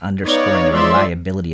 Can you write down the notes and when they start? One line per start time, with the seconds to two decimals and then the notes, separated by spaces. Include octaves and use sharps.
0.23 B3 D#4 C#5 D5 F5
0.72 F3 G#3 D5 E5 C6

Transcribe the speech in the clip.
underscoring the reliability